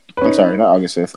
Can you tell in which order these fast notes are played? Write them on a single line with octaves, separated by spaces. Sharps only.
B4 C#4 D#4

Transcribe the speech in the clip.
I'm sorry, not August fifth.